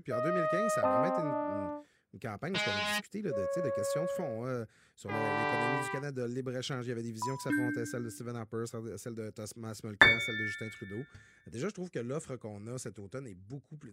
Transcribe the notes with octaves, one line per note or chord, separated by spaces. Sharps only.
D#5
C4 D#5 A5 D#6
D4
G#3
C#5
D3 G4 B5
B5
D4 G6
A6 C#7